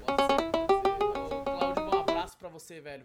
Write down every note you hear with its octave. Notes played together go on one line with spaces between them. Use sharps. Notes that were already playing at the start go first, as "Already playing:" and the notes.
C#4
C#4
C#4
E4
E4
G4
G4
G#4
C#4
C#4
C#4
C#4
D#4
G4
E4